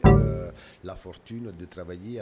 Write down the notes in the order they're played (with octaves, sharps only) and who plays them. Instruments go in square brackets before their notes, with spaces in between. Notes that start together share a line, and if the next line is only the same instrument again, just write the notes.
[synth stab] A1 D2 G3